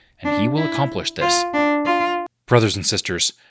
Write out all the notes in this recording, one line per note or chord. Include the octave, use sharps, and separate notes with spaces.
D4
E4
F4
D4
F4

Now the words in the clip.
and he will accomplish this. Brothers and sisters,